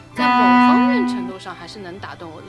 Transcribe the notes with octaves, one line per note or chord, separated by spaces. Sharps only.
B3